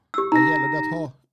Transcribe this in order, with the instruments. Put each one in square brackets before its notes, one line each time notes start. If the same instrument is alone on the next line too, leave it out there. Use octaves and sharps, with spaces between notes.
[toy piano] G4 E6
[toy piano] D#4 [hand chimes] A#5 A#6